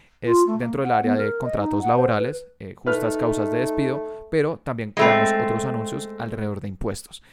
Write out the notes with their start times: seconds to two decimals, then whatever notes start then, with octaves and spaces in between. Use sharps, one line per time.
0.24 F4
0.46 A3
0.59 A#3
0.83 F#5
1.03 B3
1.17 A#4
1.44 D#5
1.58 D#4
1.81 F#5
1.96 C5
2.16 B4
2.86 A3 D#4 B4 F6
4.97 G#3 A3 C4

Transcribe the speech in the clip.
es dentro del área de contratos laborales, eh, justas causas de despido, pero también creamos otros anuncios alrededor de impuestos.